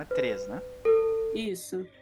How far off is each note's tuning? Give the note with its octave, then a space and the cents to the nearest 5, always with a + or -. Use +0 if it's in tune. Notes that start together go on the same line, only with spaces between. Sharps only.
B4 +35
A4 +30